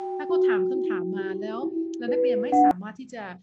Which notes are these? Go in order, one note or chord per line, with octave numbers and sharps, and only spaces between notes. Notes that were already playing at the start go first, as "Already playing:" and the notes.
Already playing: F#4 G5
F#4
E4
G4
E4
B4
D4 F#5